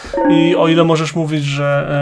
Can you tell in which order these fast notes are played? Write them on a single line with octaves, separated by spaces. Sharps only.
C#5 E4 C5 D4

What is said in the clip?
I o ile możesz mówić, że,